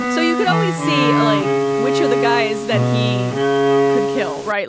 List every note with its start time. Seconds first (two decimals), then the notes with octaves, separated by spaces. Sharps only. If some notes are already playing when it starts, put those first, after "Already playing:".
Already playing: B3
0.48 E3
0.79 D3
1.42 C#3
2.70 B2
3.33 C#3